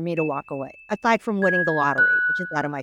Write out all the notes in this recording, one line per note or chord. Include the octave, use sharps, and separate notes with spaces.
E7
G#6
F#6